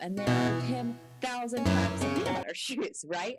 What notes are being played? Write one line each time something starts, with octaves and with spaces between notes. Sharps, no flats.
F#4
B2 E3 E4
C#4
F#2 E3 E4
C#3 C#4
E3
F#3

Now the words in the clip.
and there are 10,000 types of peanut butter shoes, right?